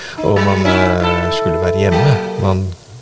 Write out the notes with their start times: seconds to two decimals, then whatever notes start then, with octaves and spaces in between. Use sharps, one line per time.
0.18 D#4
0.36 G3
0.64 C#4 D#4 E4
1.00 E4 A4
1.91 F#3 A#3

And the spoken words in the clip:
Og man uh, skulle være hjemme. Man